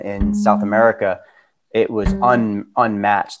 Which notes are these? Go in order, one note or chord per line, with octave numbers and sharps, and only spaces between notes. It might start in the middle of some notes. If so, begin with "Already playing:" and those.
G#3
G3